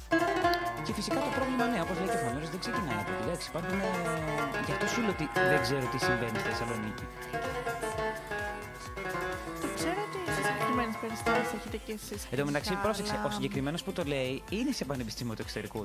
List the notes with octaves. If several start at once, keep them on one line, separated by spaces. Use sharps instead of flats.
A#2 E4
F4
A#2 G4
F#4
A#2 F4
A#2
D#3
C3
D#3 E4
D4
C3
C#4
E3 C4
A2 A#3
A2
C#4
E3 B3
B2 A#3
B2
B2
B2
F#3
A#2 F3
A#2 F3
A#2 F#3
A#2
B2
B2
F#3
B2 G3
A3
B2
A#3
A#2 A#3
A#2
A3
A#2 A#3
A#2 G#3
A#2 G3
G#3
A#2
G3
A#2
A#2
A#2 F#3
A#2
A#2
A#2
A#2 F#3
A#2
A#2 G3
G#3
A#2
B2
B2
B2
B2
D#3 A#3
C4
C3 B3
C3 A#3
D#3 A3
B2 A3
B2
B2 G#3
B2
B2
B2
B2 G3
F#3
B2 F3
F#3
A2
E3
A2 G3
E3
D#3
C3
D#3 G#3
G3
C3 G#3
A#2 A3
A#2
A#2
A#2
E3 A#3
B3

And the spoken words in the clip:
Και φυσικά το πρόβλημα, ναι, όπως λέει και ο Φανόρη, δεν ξεκινάει από εκεί. Εντάξει, υπάρχουν. Ε, γι' αυτό σου λέω ότι δεν ξέρω τι συμβαίνει στη Θεσσαλονίκη. Το ξέρω ότι σε συγκεκριμένες περιστάσεις έχετε και εσείς. Εν τω μεταξύ, πρόσεξε, ο συγκεκριμένος που το λέει είναι σε πανεπιστήμιο του εξωτερικού.